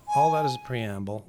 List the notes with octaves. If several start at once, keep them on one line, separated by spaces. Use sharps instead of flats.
G#5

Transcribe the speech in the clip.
all that is a preamble.